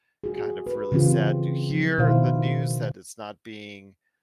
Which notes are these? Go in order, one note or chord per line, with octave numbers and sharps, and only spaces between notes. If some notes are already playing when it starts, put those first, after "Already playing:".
F#4 G#4
B4
C#3 E3 C4 F4 G4
F3
B2 D#3 E4 C5 F5